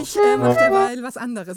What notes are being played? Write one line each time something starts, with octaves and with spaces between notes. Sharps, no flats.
G#4
B2
E5
G4